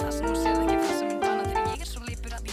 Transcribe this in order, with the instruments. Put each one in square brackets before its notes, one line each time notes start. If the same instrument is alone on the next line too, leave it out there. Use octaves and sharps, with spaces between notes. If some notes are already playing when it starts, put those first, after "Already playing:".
Already playing: [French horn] D4 [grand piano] G4 A4 A5
[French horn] E4 [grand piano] A#4 A#5
[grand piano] A4 A5
G4 G5
[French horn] D4 [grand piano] F4 F5
[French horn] A3 [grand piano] G4 G5
[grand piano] A4 A5